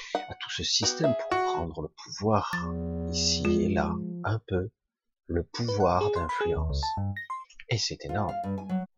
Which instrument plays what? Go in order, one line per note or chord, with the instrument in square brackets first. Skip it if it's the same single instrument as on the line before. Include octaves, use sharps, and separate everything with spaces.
[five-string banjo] F#5
B3 F#4 G4
G#4 E5
[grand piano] F#4
[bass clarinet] E2 [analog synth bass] F3 [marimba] A6
[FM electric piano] G#3 [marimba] F4
[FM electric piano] B4
F#5
G#4
C6
B5
G#4
D#2
C#2
A5
G2
A#6
C6
[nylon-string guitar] F4
F5
G2
G#5
F#3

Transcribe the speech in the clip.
à tout ce système pour prendre le pouvoir ici et là, un peu, le pouvoir d'influence. Et c'est énorme.